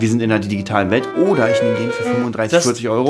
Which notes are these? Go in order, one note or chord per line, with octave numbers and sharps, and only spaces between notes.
E3
F#3
G3
D4
E4
G4
E4
F#4
A#4
C#5
B4
A#4
A#4
B3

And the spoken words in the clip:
Wir sind in der digitalen Welt. Oder ich nehme den für 35, das, 40 Euro.